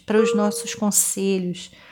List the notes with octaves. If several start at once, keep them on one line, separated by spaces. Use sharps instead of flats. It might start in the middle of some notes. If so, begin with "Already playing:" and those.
A#4 D6